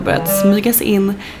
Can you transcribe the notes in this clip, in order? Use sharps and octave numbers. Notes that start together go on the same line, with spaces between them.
C#3
E3
G3